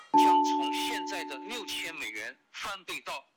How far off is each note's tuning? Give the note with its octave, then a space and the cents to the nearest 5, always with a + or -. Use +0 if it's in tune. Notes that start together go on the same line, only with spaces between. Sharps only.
D4 +0 F#4 +0 A5 +0